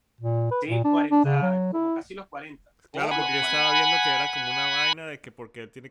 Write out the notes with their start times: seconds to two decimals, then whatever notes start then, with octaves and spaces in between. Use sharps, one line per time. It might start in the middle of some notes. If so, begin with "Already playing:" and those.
0.20 A#2
0.51 B4
0.68 A#2
0.84 D4
1.11 D4
1.24 C#3
1.42 F#3
1.73 E4
3.11 F#5 G#5 B5